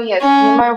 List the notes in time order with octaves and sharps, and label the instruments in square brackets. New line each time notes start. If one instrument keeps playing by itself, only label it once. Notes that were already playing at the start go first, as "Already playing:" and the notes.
[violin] C#4